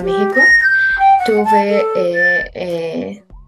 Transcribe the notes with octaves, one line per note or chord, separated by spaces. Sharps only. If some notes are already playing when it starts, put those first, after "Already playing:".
G4
A#6
G6
G5
F#5
A5
A4
A6